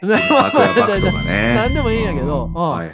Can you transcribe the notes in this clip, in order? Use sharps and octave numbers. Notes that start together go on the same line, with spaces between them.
E5 F6
E4 C#6
F#1 G#2 C6
D1 E3